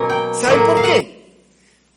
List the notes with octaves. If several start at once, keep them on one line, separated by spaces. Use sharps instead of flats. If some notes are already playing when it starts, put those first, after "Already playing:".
Already playing: B2 F#3 A#3 C#4
G5
A2 F#3 A#3
F5
F#5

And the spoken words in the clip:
¿Saben por qué?